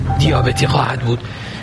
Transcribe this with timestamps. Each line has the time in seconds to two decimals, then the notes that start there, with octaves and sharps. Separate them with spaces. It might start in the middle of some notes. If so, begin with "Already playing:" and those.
Already playing: G1 F2 C3
0.10 G5
0.34 G5
0.58 C3 D#3